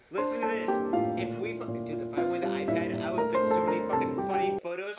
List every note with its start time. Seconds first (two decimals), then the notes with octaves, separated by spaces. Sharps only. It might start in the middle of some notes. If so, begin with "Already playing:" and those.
0.18 D4 C5 C6
0.43 A#3 A4 A5
0.68 A#3 G4 G5
0.93 A2 F4 F5
1.18 A#2
1.43 F4
1.68 A#2
1.93 F4
2.17 C4 F4 F5
2.43 G3 F4 F5
2.68 A#2 E4 E5
2.93 A#2
3.17 A3 A#4 A#5
3.34 C5 C6
3.43 A3
3.51 A4 A5
3.67 D4 A#4 A#5
3.93 C3 A4 A5
4.17 G3 G4 G5
4.34 G4 G5
4.43 G3